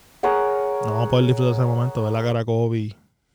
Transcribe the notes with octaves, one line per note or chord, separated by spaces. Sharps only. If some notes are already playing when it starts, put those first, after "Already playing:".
G#4 A#4 C#5 F#5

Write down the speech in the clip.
no vamos a poder disfrutar ese momento, ver la cara de Kobe,